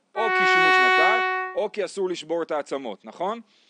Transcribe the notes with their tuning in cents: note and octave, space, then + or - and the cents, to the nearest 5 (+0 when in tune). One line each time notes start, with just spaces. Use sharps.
F#4 +10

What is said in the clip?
או כי שימוש נותר, או כי אסור לשבור את העצמות, נכון?